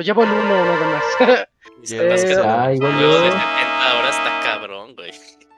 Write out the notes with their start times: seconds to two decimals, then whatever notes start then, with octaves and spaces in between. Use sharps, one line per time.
0.19 A#4 C5 D5 A5 B5
2.82 A#3 C#4 D#4 D#5 E5